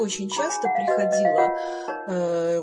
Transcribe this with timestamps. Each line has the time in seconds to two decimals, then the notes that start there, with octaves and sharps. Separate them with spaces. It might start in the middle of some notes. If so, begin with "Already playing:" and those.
Already playing: D#4 F#4 A#4
0.32 B5
0.37 D#4 G#4 C#5 A#5
0.50 G#5
0.65 F#5
0.75 F5
0.88 F#4 B4 D#5
1.00 D#5
1.12 D#5
1.25 F5
1.38 F4 A#4 C#5 F#5
1.88 D#4 A#4 C#5